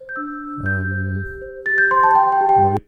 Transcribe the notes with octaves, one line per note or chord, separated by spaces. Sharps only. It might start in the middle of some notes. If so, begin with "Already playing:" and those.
Already playing: C5
G6
D4 E6
D4
G4 G6
C5
G4
C5
G4 A6
G6
C5 C6
A5
G4 G5
G5
G4
G5